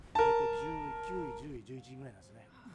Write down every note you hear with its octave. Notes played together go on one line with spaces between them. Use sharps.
A#4 A5